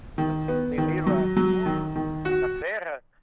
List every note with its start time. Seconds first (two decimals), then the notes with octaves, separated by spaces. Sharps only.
0.18 D#3
0.48 B3
0.78 D#3
1.07 F#3
1.37 F#3
1.66 D#3
1.96 D#3
2.25 F#4